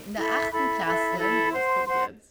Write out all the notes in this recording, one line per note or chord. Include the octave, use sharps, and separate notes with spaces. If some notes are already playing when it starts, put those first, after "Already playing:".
E4 A4 E5 B5
E4 A4 E5 B5
E4 A4 E5 B5
E4 A4 E5 B5
C5 F#5 C6
C5 F#5 C6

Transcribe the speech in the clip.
In der achten Klasse, Oje, was kommt jetzt?